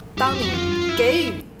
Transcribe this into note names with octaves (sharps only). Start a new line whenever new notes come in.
G#2 G4
F#4
F#2 G4
F2 F#4
F#2 F4
G2
F#2
E4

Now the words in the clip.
当你给予，